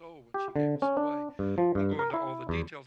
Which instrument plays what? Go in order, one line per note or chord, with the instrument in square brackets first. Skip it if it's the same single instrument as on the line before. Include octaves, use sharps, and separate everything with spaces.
[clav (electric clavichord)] G4
D3
C#4
D4
G2
F3
G2
A#4
E4
E2